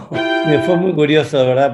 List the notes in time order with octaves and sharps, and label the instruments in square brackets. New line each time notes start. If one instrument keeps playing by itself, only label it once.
[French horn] E4 [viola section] F4 G4 G5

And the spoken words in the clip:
me fue muy curioso, ¿verdad?